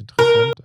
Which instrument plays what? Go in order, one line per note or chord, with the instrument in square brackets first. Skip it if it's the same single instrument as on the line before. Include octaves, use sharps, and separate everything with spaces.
[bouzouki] A#4